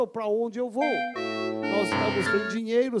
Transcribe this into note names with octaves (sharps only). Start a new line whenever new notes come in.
B3 F5 G5
A2 F#4 E5
D4 A#4
G2 C3
A3 C#5 F6 A6